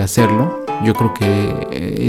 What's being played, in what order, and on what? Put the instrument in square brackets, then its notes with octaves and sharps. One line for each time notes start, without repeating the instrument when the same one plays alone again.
[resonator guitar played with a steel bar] A2 E4 [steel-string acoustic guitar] D4 C5
[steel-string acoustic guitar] D3 E3 G#5 [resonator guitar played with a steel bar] A4
[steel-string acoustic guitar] G#2 F3 [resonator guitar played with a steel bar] B3
[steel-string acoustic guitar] F2 A3 F#4 [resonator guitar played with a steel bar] G4 C5 E5